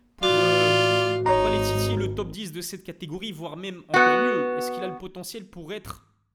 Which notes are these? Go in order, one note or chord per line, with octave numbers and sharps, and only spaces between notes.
A2 E3 F4 F#4 D5
G#1 D#4 C#5 A#5
B3 F#4